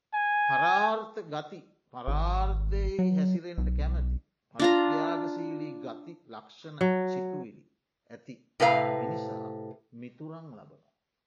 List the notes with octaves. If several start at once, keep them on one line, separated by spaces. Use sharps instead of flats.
G#5
G#1
F#3
B1
D4 F4 A#5
F#3
A2 C3 B4 F5 A#5